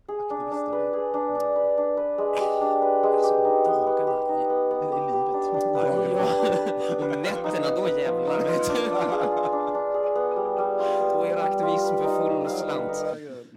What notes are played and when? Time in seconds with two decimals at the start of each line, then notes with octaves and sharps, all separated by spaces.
0.08 G#4
0.30 D4
0.52 D4
0.73 B4
0.93 G#4
1.14 D4
1.35 D4
1.56 B4
1.77 D4
1.97 B4
2.18 G#3
2.40 G4
2.61 D4
2.82 B4
3.03 G#3
3.23 G4
3.45 D#4
3.65 B3
3.87 B3
4.07 G4
4.29 D#4
4.50 B3
4.71 B3
4.92 G4
5.13 G4
5.34 D4
5.54 D4
5.75 B4
5.97 G4
6.18 D4
6.39 D4
6.59 B4
6.80 B3
7.02 B4
7.23 F3
7.44 D#4
7.64 B3
7.85 B4
8.06 F3
8.27 D#4
8.48 F4
8.69 D4
8.91 D4
9.12 G#4
9.31 F4
9.53 D4
9.75 D4
9.94 G#4
10.16 B3
10.36 G3
10.58 G3
10.79 F4
11.00 B3
11.21 G3
11.42 G3
11.63 F4
11.84 B4
12.04 D#4
12.25 D#4
12.46 F5
12.68 B4
12.89 D#4